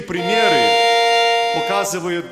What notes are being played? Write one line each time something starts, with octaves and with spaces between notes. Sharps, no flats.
A#4 F5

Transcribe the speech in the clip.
примеры показывают